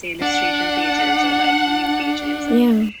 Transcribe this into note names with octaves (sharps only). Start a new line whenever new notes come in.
D4 F#5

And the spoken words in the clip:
say illustration pages or like meme pages. Yeah.